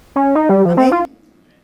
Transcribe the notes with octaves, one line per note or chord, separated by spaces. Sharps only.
C#4
D#4
G3
F3
C4
F4